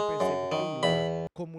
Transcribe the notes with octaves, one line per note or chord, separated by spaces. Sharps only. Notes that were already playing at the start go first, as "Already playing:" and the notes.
Already playing: G#3
F#2
D#3
E2 B5